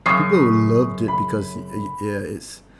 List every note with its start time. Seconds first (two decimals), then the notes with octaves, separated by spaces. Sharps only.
0.06 F#2 C#3 C#6 D#6 C7
1.08 B5